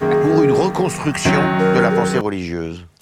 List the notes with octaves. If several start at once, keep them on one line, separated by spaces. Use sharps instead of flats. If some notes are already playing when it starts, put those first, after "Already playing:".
Already playing: F#2 D#3 A#3 G#4
F#2 D#3 F#3
A#4
G#4
A#4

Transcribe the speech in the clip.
pour une reconstruction de la pensée religieuse.